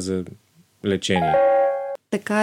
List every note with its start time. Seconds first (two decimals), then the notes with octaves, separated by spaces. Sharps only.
1.16 G#5
1.22 F5
1.28 G5
1.34 C#5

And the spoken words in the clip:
за лечение. Така